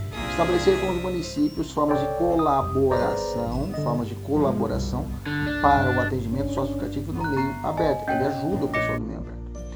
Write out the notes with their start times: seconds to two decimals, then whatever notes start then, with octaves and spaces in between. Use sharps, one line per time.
0.13 A#3 D4 F4 G#4 E5 D#6
1.89 A4 C#5 D5 G5
2.39 D#6
2.91 G#4 B4 C5 D5 A#5
3.47 A1
3.74 D3 D#5
4.34 F3 G#3
4.68 C2 B2
5.26 D3
5.46 D4
6.32 C#4 D4
7.21 A#5 F#6
7.37 B3 A#5 C7
7.77 D#5 G#5
8.08 C#4 C#5 D#5 G5
8.74 C#5 D#5 D6 A#6 C#7